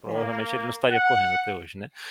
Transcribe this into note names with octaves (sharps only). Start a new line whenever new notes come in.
A#3
F#5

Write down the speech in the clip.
Provavelmente ele não estaria correndo até hoje, né?